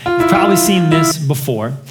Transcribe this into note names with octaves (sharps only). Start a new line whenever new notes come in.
F4
E4
F4
E4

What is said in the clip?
you've probably seen this before.